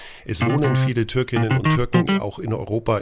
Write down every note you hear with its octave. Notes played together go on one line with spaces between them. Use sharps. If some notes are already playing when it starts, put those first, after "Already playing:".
A#2
C3
C3
A#2
C3
D#3
F3
G3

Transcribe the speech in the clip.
Es wohnen viele Türkinnen und Türken auch in Europa.